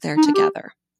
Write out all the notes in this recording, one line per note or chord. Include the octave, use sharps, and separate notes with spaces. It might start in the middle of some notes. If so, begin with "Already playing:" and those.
D#4
D4
G4